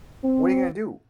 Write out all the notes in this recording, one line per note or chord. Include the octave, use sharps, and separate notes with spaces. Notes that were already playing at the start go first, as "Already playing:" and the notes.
C4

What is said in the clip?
What are you gonna do?